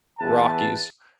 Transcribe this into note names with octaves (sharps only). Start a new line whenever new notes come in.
E2 B4 A5